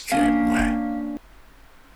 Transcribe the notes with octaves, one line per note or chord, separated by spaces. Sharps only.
A#3 C#4 D4 F5